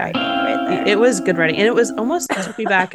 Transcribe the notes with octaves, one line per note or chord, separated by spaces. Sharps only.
C4 C#4 E4 F5 G5